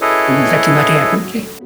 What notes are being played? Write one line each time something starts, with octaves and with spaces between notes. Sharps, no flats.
E4 G#4 A4 B4 C#5 D#5